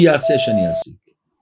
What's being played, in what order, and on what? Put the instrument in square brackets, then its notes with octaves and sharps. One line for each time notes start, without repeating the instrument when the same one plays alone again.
[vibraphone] E5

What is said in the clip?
יעשה שאני אשיג.